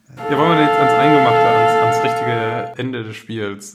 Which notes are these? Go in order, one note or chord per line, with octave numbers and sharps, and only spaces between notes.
A4 F5